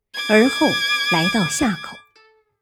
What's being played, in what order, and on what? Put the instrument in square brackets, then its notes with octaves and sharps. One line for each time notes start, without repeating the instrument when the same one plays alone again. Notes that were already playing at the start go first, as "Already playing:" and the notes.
[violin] D6 G#6